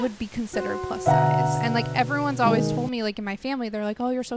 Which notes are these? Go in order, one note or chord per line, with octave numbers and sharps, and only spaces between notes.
F#4 C5
B2 D3 E5 F#5 A#5
D#3 G#3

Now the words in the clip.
would be considered plus size. And like everyone's always told me like in my family they're like, "Oh, you're so